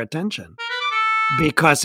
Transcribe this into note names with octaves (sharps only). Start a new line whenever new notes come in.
A#4
B4
D6
A4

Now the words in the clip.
attention because